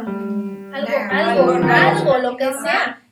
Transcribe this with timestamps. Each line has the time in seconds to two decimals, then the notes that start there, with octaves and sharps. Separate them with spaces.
0.07 G3
1.11 G3
1.37 F3
1.62 D#3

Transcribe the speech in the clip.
un- Algo, una- algo, algo lo que sea.